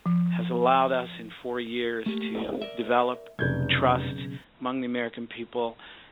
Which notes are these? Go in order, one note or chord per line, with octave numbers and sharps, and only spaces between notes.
F3
A3 A#3 G4
A#4 D5 E5
F1 B1 C#3 G6 G#6